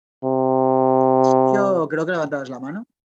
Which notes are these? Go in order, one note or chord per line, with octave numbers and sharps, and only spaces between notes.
C3